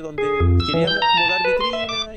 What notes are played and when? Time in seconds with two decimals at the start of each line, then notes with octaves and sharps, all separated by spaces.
0.18 G#4
0.40 F2
0.60 E6
0.74 E3
0.87 G6
1.02 A#5
1.17 A5
1.29 A5
1.45 B4
1.60 C6
1.73 E5
1.89 D6